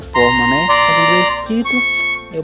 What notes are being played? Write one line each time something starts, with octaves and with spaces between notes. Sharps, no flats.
A#5 C6
D5 A#5 C6
C#6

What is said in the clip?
forma, né? Questão do Espírito, eu